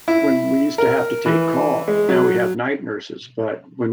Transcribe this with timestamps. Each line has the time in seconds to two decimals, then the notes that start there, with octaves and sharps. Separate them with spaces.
0.08 E4
0.78 A#4
1.26 E3
1.88 G#3
2.09 F#3